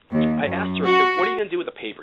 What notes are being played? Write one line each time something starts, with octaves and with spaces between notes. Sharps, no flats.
D#2
F#2
F#4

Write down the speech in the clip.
I asked her, I said, "What are you going to do with the paper?